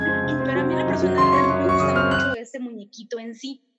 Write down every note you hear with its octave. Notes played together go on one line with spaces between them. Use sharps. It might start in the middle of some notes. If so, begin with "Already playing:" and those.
Already playing: F2 C#3 G#3 G#6
C4
C3
C4
F#3
D#4
F#2
F#3
C#3 C6
C#4 C#6
F#2
F#3 C#6
C#3 D#6
C4 F6
F#6